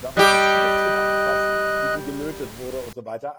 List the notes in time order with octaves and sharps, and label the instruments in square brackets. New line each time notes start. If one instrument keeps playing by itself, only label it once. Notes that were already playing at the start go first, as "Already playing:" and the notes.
[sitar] G3 G4 [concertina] D#5 F#6